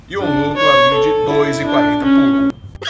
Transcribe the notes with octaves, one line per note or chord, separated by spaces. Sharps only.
D4
C#5
A4
E4
D4
C#4